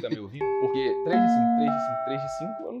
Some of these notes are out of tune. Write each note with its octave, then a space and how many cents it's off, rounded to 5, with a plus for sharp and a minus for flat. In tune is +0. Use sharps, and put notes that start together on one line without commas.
G4 +15 A5 -40
A#3 +0 F5 +40
E5 -5 G5 +0 E6 +25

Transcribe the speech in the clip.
tá me ouvindo, porque 3 de 5, 3 de 5, 3 de 5, eu não